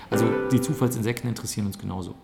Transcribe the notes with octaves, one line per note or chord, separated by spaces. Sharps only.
C3 G3 D4 B4
A4
B4